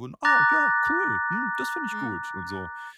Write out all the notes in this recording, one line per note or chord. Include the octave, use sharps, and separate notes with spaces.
A#5 D6 F#6 A6 A#6